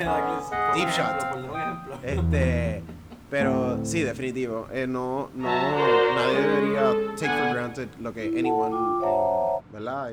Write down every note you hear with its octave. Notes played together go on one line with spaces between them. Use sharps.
D3 B3 C#4
G#4 D#5 F#5
C4 F5
G5 D#6
E2
D2 A2 A3 C4 F#5
F#3 E5 A5 A#5
F#4 A#4 C5 D5 A#5
G#3 C#4
A4
D3 B3 F#5 G#5
E4
A4 F#5 A5
F4 G5 D6
C5 C#5 E5 F#5 A5 A#5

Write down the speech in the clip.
Por Deep un shot. ejemplo, por dar un ejemplo. este, pero sí, definitivo. eh, no, no, nadie debería take for granted lo que anyone en, ¿verdad?